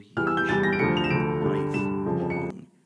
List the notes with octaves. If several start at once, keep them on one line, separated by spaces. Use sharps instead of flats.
E2 E3 G3 F6
E6
G6
E2 E3 G3 A6
A#6
D7
D2 D3 F3 C#7
F7
E7
D2 D3 F3 D7
G2 D3 G3
G2 D3 G3 E7
F2 C#3 F3
C#7